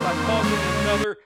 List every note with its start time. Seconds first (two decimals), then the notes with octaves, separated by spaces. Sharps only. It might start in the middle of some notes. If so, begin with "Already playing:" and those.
Already playing: F2 D#3 A#3 C5
0.43 D#2 C#3 G#3 C#5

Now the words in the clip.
by causing another